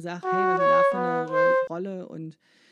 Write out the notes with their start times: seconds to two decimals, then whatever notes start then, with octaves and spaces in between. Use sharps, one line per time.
0.24 F#4
0.58 C#5
0.94 B3
1.30 C5